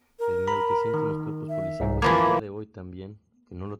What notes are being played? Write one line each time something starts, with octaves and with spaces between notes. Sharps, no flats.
A#4
A#5 B5
D#3
E5
C2 G#2
E3 F3 A#3 B5 G#6